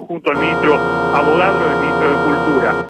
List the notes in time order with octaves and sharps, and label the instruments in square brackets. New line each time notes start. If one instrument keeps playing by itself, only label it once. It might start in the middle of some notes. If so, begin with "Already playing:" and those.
[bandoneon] E2 C#3 F3 A#4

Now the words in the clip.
junto al ministro abogado y el ministro de Cultura.